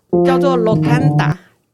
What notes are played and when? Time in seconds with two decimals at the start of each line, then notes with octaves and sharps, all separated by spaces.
0.13 F3
0.72 D#3
0.86 D3
1.00 D3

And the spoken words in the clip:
叫做罗甘达，